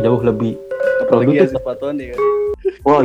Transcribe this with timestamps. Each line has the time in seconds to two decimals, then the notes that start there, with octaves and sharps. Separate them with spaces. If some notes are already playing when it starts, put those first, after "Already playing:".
Already playing: G4 C#5
0.71 C5
0.80 C#5
0.87 C5
2.18 G#4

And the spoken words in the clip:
jauh lebih apalagi. Aziz Patoni kan wah